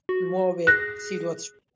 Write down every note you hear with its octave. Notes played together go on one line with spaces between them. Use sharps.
F#4
G#4 F#6 A#6